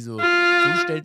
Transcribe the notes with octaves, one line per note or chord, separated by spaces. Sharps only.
F4